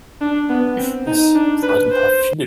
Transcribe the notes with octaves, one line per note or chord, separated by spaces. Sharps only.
D4
B3
C4
D#4
D4
B4
C5